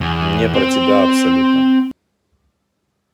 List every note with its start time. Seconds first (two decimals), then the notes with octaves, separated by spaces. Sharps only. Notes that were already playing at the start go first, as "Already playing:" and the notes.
0.01 E2
0.54 C4